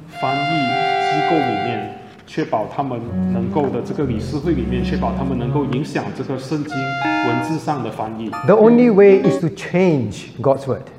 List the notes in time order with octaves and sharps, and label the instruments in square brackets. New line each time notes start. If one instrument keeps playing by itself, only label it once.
[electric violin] F5
[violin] G4 F#5
[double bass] F#2 F#3
G3
F1
C#2 F#3
C#3
[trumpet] F5
[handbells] D#4 G#5
[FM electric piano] F5 A5 D6 D#6
E3 D4 D#4
C4 G#4
C#4 D#4 G4 C#5 C#6